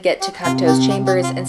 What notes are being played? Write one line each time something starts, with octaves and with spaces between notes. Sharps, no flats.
G4
C3 F4
C3 G4
C3 G4
G4
F4